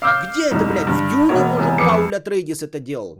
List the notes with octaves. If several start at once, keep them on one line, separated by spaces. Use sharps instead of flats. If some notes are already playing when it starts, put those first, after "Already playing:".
F5 D6 E6 F6 G6
F#1 C2 G#2
G2
E1 B2 A#3 F#4 C#5
E1 C2 G#5
F2 G#4 B4 D6 C#7